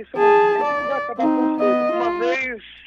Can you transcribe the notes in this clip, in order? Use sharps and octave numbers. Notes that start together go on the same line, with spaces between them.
G#4 A5
D5
C4 D#4
B3 D#5
F4